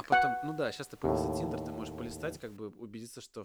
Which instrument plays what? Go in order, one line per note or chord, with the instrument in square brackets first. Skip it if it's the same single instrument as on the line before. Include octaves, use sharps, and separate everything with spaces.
[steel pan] F#5
[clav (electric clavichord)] D#2 A2